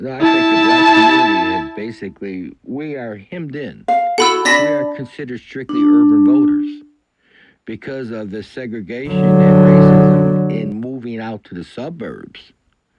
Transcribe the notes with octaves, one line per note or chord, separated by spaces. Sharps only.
E4 A5
F5
E4 F#4 A4 F#5 B5 E6
D4 D5 A5 B5 A#6 B6
D4
D3 F#3